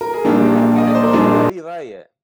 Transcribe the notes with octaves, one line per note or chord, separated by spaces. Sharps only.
A#4
G#4
A#1 A#2 G3 A#3 D4 G4
D#5
D5
C5
A#4
A#1 A#2 G3 A#3 D4 G#4